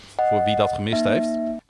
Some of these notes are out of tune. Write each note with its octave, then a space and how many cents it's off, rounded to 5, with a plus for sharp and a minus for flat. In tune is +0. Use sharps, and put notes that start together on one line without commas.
D#5 -5 F#5 +0
A#3 +15 D#4 +0 E5 +0